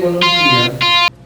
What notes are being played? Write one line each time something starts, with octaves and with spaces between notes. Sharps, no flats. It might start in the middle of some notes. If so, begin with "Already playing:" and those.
F4
F4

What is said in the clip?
conocía,